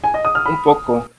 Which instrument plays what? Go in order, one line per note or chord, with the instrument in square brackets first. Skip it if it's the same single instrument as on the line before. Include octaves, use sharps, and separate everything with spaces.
[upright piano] G#5
D#5
D#6
F6
B5